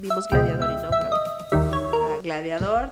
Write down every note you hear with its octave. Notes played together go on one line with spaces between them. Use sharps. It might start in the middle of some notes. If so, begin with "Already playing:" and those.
E5
C#2 B2 G#3 G5
E5
E5
D#5
D#2 D#3 G3 E5
C#5
A#4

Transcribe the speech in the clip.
vimos Gladiador y Náufrago. Era Gladiador,